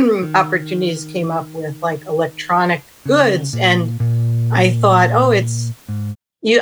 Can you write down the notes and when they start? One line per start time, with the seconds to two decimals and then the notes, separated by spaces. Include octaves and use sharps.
0.23 D#3
3.06 C#3
3.53 A#2
4.00 A#2
5.89 G#2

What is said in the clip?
opportunities came up with like electronic goods, and I thought, oh, it's you.